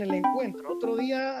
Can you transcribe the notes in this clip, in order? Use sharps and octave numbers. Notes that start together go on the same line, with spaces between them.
D4
C4 G5 B5
C4
A4
F4
C4
C4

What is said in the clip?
el encuentro, otro día